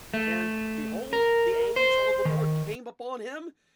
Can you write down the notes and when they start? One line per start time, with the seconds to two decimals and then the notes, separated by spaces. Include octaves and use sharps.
0.14 A3
1.13 A#4
1.76 C5
2.25 D#3